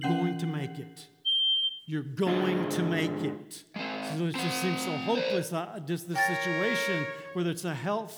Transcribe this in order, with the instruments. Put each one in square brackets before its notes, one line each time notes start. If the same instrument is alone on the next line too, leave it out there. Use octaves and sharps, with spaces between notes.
[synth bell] E3 C#4 F#5 G6 C7 F#7
[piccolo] G7
[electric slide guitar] G#2 D3 F4 G#4 D#5
[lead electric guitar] G#3 C4
C4 F#5
A#4 C5
[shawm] A#4 [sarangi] C#5 [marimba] G5 A6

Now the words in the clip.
going to make it. You're going to make it. So it just seems so hopeless. I, just the situation, whether it's a health